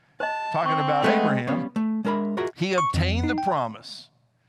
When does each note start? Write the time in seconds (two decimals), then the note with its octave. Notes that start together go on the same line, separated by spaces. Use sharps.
0.20 C5 D#5 A5
0.66 C4 C#6
1.04 G#3 A3 B3
1.47 G3 B3 C#4 C#5 F5
1.76 A3
2.05 G#3 D4 A#4 E5 B5
2.37 F4 F#4 G#4 A#4 D#5 E5
2.78 C#6
2.94 F2
3.24 D#4
3.38 G5